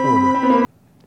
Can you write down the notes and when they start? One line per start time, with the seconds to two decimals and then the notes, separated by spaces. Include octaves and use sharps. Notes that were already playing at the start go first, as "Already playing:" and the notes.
Already playing: C4 B5
0.34 C4
0.43 B3
0.50 A#3